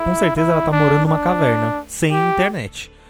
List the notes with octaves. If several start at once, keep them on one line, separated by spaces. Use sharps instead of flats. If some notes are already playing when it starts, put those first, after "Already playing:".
Already playing: E4
E4
D4
D4
G4